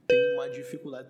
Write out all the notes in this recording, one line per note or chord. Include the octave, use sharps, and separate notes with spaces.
B4